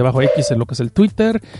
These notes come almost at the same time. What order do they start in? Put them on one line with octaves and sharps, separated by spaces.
C5 D#5 D5 B4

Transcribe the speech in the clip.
abajo X en lo que es el Twitter